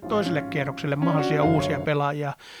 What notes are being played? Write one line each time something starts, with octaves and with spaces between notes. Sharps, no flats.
A1 G#2 F3 F4
F4
C#4
C#4
D4
F#4
F#1 F#2 D3 F5
C#5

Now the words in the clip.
toiselle kierrokselle mahdollisia uusia pelaajia